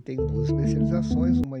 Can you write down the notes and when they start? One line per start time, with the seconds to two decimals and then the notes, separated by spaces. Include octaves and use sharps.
0.18 D2 D3 A4
0.49 E4
0.64 A3
0.81 A3
1.11 E2 E3 B3